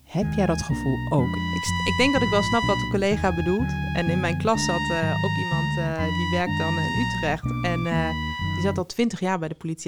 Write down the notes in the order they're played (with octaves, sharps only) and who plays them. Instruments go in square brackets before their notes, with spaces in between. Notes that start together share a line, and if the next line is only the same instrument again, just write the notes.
[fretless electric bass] D#2 D#3 G#3 [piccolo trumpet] G#5
[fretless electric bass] B1 B2 A#3 D4 [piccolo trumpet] A#5
[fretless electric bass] F2 F3 G#3 D4 [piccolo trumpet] B5
[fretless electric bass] F#1 F2 F3 [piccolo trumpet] B5
[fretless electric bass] A#1 G#2 F3
B1 A#2 F#3 D4
[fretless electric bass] F1 D#2 D#3 [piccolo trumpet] G#5
[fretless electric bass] D#2 D3 F#3 [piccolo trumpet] G#5
[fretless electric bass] F#2 D3 F3 B3
[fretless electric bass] D2 D3 G#3 D4 [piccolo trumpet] A#5
[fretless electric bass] G#2 D#3 F#3 [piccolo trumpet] A#5
[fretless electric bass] D2 D3 G#3
[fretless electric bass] F2 F3 G#3 D4 [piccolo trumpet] B5
[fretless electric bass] F#2 D#3 G#3 D4 [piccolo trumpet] A#5
[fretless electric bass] A#1 A#2 F#3
[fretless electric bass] B1 B2 A#3 D4 [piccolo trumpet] D6
[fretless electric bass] D#2 D#3 A#3 [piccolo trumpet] B5
[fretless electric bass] F#1 F#2 D#3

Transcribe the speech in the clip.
Heb jij dat gevoel ook? Ik, ik denk dat ik wel snap wat de collega bedoelt. En in mijn klas zat uh, ook iemand uh, die werkt dan in Utrecht. En uh, die zat al twintig jaar bij de politie.